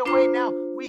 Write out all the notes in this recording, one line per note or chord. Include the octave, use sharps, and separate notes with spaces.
D4 F4 C5 A#5 B5 D6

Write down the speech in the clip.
a way, now we